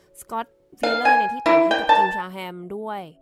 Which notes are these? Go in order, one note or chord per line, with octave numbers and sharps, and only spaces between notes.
F5
G#5
E4
G5
A5